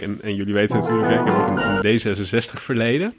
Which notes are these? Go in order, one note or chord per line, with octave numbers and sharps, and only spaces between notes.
B2 E3
F4 A4
B2 E3 B3
D3 F#3 G3 F4
G#1 A#2 A#4 F6 F#6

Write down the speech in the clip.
En, en jullie weten natuurlijk, hè, ik heb ook een, een D66 verleden.